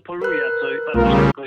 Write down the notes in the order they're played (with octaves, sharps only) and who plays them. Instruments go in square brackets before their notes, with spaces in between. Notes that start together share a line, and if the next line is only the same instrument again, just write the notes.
[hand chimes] A#4 B4 F#6
[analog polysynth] B1 F4 A#4 [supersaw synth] C#3 G3 [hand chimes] A3